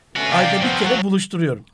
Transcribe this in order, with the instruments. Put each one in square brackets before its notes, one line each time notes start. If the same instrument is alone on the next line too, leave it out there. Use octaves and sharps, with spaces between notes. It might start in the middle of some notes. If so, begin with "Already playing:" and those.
[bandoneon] D3 A3 C#4 [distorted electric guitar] F#4 B4
[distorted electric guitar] C3 [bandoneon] D5 F5 G5
[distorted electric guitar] F3 F#3 [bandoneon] B3 C5
[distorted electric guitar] F#3 [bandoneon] A#3